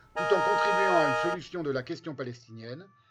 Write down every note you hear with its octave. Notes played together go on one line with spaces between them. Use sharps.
A#4 D#5 G#5 A#5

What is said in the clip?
tout en contribuant à une solution de la question palestinienne